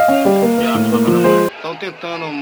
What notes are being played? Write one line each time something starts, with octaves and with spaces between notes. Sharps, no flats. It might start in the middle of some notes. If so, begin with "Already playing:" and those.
Already playing: D#5 F5
C#4
G3
A#3
A#3
A2
A#3
F3
G#3 C5